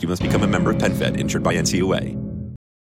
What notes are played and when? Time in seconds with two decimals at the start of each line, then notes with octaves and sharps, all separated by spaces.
0.20 E1 C2 A2